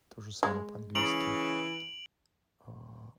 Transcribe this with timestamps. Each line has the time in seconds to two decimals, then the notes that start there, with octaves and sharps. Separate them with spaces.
0.43 G#3
0.95 C#3 E3 D7 F7 F#7